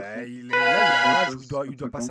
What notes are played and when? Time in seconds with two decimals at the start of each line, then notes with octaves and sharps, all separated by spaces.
0.53 B4 F5 G#5 B5 F#6